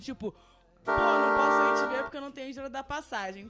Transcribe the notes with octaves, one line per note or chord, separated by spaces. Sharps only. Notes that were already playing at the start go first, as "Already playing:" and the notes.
A3 D4 G4 A#4